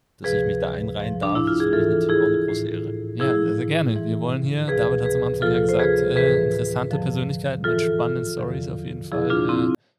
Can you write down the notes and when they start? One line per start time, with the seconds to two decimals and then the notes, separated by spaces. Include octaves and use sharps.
0.24 D2 C3 F3 G#4 B4
0.98 G#2 F3
1.23 D4
1.35 E4
1.47 F4
1.60 G#4
1.72 G#2 E3 F4 A4
2.09 E4 G#4
2.47 A2 E3
3.20 A2 F3 E4 G#4
3.95 G#2 E3
4.68 D2 C3 F3 G#4 B4
5.05 G#4 B4
5.42 D2 C3 F3 F4 A4
5.69 C5
5.79 G#4 B4
6.16 A2 E3 G#4 B4
6.91 F2 D3 F3
7.64 G#2 E3 F4 A4
8.39 E2 D3 F3
9.12 F2 C3 F3 E4 G#4
9.30 D4 F4
9.49 C4 E4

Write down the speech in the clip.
dass ich mich da einreihen darf, ist für mich natürlich auch eine große Ehre. Ja, sehr, sehr gerne. Wir wollen hier, David hat es am Anfang ja gesagt, äh, interessante Persönlichkeiten mit spannenden Stories auf jeden Fall äh,